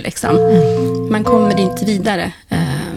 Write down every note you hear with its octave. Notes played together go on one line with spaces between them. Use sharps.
A#2 F3 A4 F5
C4
B3 B4 F5 C6
E3 B3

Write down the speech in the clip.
Liksom. Mm. Man kommer inte vidare eh,